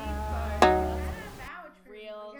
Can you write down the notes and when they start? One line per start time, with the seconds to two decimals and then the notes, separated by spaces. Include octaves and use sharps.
0.04 C#2
0.30 D2
0.62 F#3 D#4